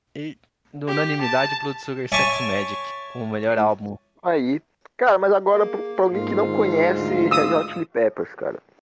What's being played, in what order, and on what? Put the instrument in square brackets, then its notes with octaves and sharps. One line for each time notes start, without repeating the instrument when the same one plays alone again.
[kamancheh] G4
A5
[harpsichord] C#5 E5 G#5 A5 C#6 D6
[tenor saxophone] A#3 [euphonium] G#4
[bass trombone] G#2 [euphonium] A#3 [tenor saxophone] F4
[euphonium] D#3
D2
[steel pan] D#6 E6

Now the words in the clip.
E, no unanimidade, Blood Sugar Sex Magic. Como o melhor álbum. Aí. Cara, mas agora, pra pra alguém que não conhece Red Hot Chili Peppers, cara.